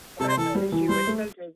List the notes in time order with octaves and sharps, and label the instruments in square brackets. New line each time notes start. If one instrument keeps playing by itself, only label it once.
[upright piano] C3 [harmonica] A4
[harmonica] C5
[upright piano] E3 [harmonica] A4
[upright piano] G3
E3
[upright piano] G3 [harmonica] C5
[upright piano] A3